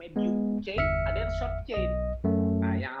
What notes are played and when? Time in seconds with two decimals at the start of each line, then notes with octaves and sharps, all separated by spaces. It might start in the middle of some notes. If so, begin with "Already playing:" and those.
0.16 G#3 B3
0.76 G1 E2 E5 F6 C#7
1.74 B1 D#5
2.24 F#2 A3